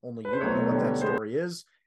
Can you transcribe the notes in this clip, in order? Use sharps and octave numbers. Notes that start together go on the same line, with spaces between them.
B4
C5
B2 F#3 A3 C#5
D3 G3 B3
G#3 B3 C5